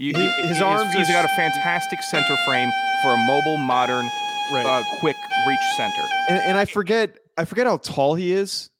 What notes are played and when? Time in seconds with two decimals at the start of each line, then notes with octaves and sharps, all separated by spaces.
0.15 F5
0.54 G5
2.14 F5
2.54 G5
3.73 G#5
5.32 G5
5.71 G#5
6.11 G5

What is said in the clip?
his- You- his he- arms He's got a fantastic center frame for a mobile, modern, Right, uh, quick reach center. and and I forget I forget how tall he is.